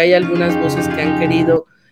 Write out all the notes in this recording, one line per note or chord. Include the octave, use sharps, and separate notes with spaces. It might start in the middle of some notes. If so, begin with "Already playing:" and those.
D#4
F3 C#4 F4
F4 G#4
F2
D#4 G4
C#3
D#4 G4
F2
F4 G#4
F3 D#4 G4
C2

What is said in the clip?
hay algunas voces que han querido